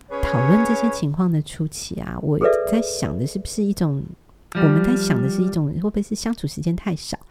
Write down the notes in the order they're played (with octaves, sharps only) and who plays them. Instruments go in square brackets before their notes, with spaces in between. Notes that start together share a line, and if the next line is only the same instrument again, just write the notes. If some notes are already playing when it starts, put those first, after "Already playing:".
[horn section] C#4 G#4 B4 C#5
[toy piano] G#4 A4 B4 D5 E5
[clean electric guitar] F3 G3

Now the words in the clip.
讨论这些情况的初期啊，我在想的是不是一种，我们在想的是一种，会不会是相处时间太少？